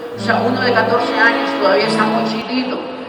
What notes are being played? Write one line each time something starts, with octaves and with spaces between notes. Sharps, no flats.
A2 G3 A3
C#4 E4 G#4
D#3 A3 E4